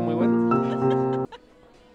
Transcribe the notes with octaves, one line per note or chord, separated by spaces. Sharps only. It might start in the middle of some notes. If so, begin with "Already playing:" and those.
Already playing: A#2 F3
A#3
C3 E6
C3